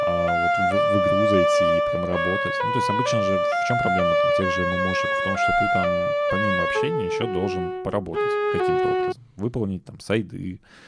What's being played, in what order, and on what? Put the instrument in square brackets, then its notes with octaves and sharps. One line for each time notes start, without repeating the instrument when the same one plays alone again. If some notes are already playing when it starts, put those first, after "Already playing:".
Already playing: [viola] D5
F5
D5
C#5
B4
D5
F5
D5
C#5
F5
D5
C#5
A4
F#4
G#4
F#4